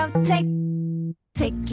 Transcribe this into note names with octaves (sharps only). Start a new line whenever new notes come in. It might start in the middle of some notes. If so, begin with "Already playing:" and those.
E3